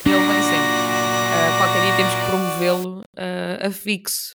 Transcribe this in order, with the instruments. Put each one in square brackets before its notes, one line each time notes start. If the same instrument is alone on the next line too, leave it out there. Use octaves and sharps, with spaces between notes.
[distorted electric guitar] A#2 F#3 [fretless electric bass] D4 [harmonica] F#4 D5 [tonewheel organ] A#6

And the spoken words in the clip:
Ele vem sempre. Ah, qualquer dia temos que promovê-lo ah, a fixo.